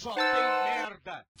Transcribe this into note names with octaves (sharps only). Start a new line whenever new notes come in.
D#4 B4 C5 F#5 A5 E6